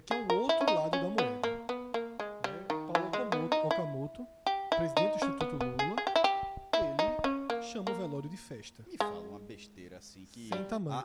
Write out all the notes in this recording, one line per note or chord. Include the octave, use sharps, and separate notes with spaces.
G#4
A#4
E4
C#4
D#4
C#4
B3
A#3
B3
A#3
G#3
G3
D#3
E3
G#3
B3
D#4
E4
G4
E4
D#4
C#4
B3
B3
G#4
G#4
G4
E4
G4
E4
D#4
C#4
A#3
A#3
G#3
G3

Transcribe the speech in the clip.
que é o outro lado da moeda. Né? Paulo Okamoto, presidente do Instituto Lula, ele chama o velório de festa. me fala uma besteira assim que. sem tamanho.